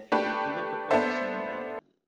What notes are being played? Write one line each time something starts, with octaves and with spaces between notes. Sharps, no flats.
A3 D4 G4 B4
B3 D4 A4 C5 E5